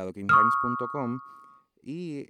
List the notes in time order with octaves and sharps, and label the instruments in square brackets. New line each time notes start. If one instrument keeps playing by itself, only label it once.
[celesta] C#6 D#6 F6